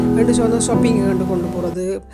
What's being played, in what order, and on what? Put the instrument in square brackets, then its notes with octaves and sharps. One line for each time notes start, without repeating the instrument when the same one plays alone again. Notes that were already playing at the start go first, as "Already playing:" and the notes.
Already playing: [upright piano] E2 B2 G#3
F2 D3 F#3 B3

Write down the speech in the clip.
ரெண்டு சொந்தம் ஷாப்பிங் கண்டு கொண்டு போகிறது